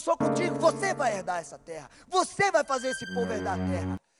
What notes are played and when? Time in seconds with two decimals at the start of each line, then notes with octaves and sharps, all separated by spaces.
0.20 C#3 A3 A#3 D4 D#4
2.63 G6
3.07 F#2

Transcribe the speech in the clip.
sou contigo, você vai herdar essa terra, você vai fazer esse povo herdar a terra.